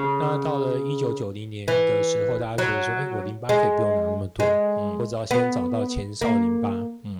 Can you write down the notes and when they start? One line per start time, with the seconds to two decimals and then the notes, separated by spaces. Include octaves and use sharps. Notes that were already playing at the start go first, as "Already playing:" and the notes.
Already playing: C#3
1.68 E3
2.58 F#3
3.49 G#3
4.40 G#3
5.31 B3
6.21 A#3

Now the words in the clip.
那到了一九九零年的时候，大家觉得说，哎，我淋巴可以不用拿那么多，嗯。我只要先找到前哨淋巴嗯。